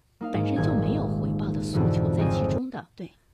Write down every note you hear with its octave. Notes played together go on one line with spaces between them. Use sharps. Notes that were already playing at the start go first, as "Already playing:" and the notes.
A#3 D#4 F5
G#2 G#3
D#1 G#1 G#2 G#6
F2 G#2 B2 D3 E3
G#1 F2 C#3 C4 D#5 G#5